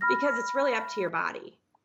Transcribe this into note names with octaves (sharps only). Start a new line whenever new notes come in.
B5 F6 A#6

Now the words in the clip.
because it's really up to your body.